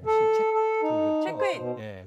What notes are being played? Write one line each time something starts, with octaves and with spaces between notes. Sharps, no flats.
A4
A4
D#4
C5
B2